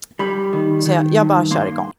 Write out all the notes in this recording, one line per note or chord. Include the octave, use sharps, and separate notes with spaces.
G3 B5
D#3
D#3
G2
A#3 C6